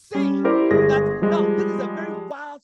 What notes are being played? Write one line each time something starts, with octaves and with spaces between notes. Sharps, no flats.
G3 C#4
E4 G4 A#4 C5 D5
G1 G#3 G#4 A#6
F3 G3 G#3